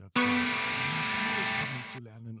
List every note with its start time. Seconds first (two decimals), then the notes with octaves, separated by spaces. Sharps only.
0.16 G3 A3 B3 C#6 C#7